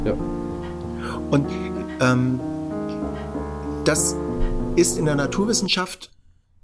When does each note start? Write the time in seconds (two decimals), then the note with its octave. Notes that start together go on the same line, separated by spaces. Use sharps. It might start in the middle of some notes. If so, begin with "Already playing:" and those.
Already playing: D#2 D3 A#3
0.19 F3
0.50 D#2
0.83 D#2
1.13 D#3
1.44 F#3
1.76 D#4
2.07 F#2
2.39 D#3
2.71 G#3
3.02 D2
3.34 D2
3.65 D3
3.97 F3
4.28 B2
4.60 B2
4.91 F#3
5.23 B3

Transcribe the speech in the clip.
Ja. Und ähm, das ist in der Naturwissenschaft